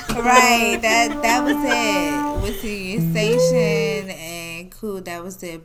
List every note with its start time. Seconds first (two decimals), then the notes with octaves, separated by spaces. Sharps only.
0.17 A#3
0.86 D4
2.98 E3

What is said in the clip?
right. That that was it. With the station and cool, that was it.